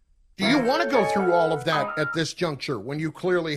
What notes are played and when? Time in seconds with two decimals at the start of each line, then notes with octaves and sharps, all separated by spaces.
0.42 D#3 E3 E4 F4 A#4
0.62 A4 C#5 G5
0.93 C#4 A4 C#5 D#5 G#5
1.19 A4 B4 F#5 F6
1.72 G#3 D#4 G5 B5 D#6
1.88 A#5 E6 F6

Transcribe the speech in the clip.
do you want to go through all of that at this juncture when you clearly